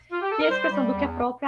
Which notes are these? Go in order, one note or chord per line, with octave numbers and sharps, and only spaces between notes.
F4
G4
A4
A#4
G3 C5
G3
E2